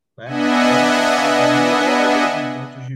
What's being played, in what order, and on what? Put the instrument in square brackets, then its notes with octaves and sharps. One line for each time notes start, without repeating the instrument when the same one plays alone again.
[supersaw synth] B3 D4 D#5 E5 F#5 G#5